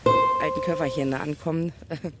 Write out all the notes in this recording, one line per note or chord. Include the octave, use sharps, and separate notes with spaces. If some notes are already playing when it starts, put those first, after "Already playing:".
C5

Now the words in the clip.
alten Köfferchen da ankomme,